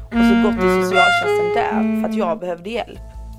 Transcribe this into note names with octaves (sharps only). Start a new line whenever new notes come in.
A#3
F#3
F5
G#4
A3